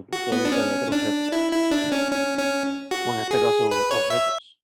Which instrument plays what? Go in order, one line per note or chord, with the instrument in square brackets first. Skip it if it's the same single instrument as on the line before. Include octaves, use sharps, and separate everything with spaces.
[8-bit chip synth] F#4
B3
D4
C#4
D4
E4
E4
D4
C#4
C#4
C#4
F#4
G#4
B4
C#5
E5